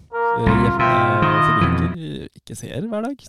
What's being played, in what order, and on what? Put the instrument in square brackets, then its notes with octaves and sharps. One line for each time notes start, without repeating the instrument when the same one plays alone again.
[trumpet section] A#3 [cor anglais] A#4
[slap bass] C2 A2 [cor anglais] F4
[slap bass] B2 [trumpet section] C4 E5 G5 [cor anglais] F4
[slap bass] D#3 [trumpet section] E4 D#5
[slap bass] F2 B2 E3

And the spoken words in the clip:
eh, jevne forbruker ikke ser hver dag.